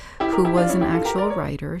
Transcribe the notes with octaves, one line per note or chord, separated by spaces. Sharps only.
E4 G4
G4 A#4
E4 G4
D4 F4
C#4 E4
E4 G4
F4 A4
G4 A#4
A#4 D5
C#5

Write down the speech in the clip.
who was an actual writer.